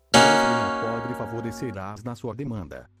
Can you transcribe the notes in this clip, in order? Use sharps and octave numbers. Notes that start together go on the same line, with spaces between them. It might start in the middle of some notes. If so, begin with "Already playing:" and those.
A#3 C#4 D#4 F#4